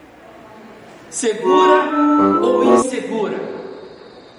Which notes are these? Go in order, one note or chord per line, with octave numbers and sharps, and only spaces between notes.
F#4 A#5
D4 E6
G2
G#2 F4
A#2 F#4 D#5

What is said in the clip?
Segura ou insegura?